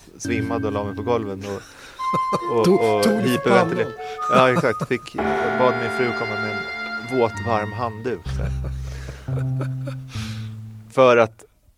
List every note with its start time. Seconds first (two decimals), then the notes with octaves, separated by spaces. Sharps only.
0.25 F#2 A#2 C#4 E4 G6
1.99 C6
2.41 F4
2.69 F5
2.97 C5
3.20 C#5
3.44 A4
3.97 F#5
4.18 D#6
5.18 D2 G4 A4 F5 F#5
7.34 G2 A#5
8.26 C2
9.28 C3
10.15 A2